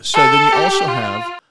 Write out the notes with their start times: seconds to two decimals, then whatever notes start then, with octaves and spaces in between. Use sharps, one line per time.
0.14 A4
0.52 G4
0.88 F4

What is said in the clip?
So then you also have